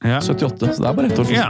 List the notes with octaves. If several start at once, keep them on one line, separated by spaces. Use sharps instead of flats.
A2 F#3
B3 D#4
A3
B3
C#3 F#3 A3 C#4
B3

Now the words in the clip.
Ja. 78. Så det er bare ett år Ja.